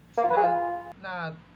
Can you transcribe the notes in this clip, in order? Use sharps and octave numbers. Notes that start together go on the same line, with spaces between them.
A#3
F4
B4
G#4
F4